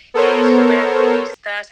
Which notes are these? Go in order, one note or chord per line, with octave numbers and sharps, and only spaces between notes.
B3 A4 A#4 C5 C#5